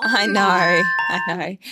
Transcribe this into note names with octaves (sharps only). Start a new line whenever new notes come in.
G6
C6
A6
A#5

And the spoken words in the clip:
I know. I know.